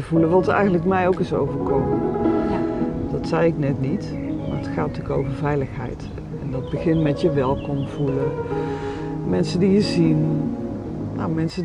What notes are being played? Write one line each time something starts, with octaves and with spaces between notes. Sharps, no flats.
G#2 C#5
D#3
G#2
D#3
G#2
G#2
E3
E2
E2
C#3 B4
E3 F#4
G#4
E2
A#2 E4
F#4
A#2
G#4
A#2 E4
A#2 D#4
A#2
B3
A#2
E3 B3
C#3
C#3
E3
E2
E3
G#2 B3
D#3
B3
D#3
G#2 C#4
D#3 D#4
D#3 C#4
E3 C#4
E3
B3
E3
F#2
E3
C#4
F#2
G#2
G#2
D#3
D#3
G#2
D#3
E2 A#4
E2
B4
E2
E3 C#5
C#3 B4
E2 C#5
D#3
G#2
G#2
D#3
G#2
D#3
D#3 B4
D#3 A#4
F#2 A#4
D#3 G#4
F#2
F#2
D#3
D#3
G#2
D#3
G#2
D#3
A#2 C#4
A#2
B3
A#2
A#2 C#4
A#2
A#2
G#2
D#3
G#2
G#2 B3
D#3